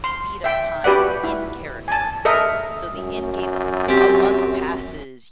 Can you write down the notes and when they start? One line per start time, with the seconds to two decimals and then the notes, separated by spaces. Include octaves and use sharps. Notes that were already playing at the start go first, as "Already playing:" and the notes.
0.04 C6
0.44 E5 G5
0.84 F#4 G4 B4 D5 F#5
1.24 E4
1.88 G#5 A5
2.25 A4 A#4 D#5 E5
2.94 F#2
3.88 C4 G4